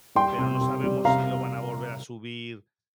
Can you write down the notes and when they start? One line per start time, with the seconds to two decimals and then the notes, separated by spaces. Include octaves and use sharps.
0.15 G3 G5 C6
0.38 C3
0.61 C3
0.84 G3
1.05 C3 F5 A#5